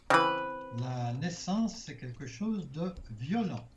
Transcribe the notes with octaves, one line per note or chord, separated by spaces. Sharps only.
C#3 E3 C4 B4